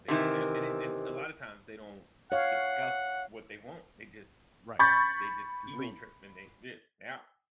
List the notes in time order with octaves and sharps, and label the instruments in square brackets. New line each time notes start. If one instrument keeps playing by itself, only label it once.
[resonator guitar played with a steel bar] C3 D#3 E3
[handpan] C#5 F5 [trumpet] F#5
[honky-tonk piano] B5 C#6 G6 A6